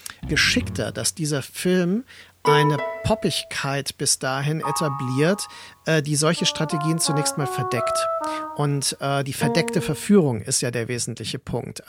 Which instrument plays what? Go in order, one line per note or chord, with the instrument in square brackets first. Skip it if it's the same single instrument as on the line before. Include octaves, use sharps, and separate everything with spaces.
[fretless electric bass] F#1 B1
F1 F#2
F#2 A2
[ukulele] A4 B5
E5
[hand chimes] G#5 A#5 B5 C#6 D#6
[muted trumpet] D4
F4
C#4
F#4
E5
D#4
[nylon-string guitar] A#3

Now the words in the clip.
geschickter, dass dieser Film eine Poppigkeit bis dahin etabliert, äh, die solche Strategien zunächst mal verdeckt. Und äh, die verdeckte Verführung ist ja der wesentliche Punkt.